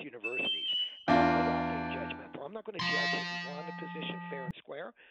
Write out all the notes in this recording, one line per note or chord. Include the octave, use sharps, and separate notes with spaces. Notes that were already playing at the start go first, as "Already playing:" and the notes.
E7
G7
F#7
E2 D4 F4
F3 C6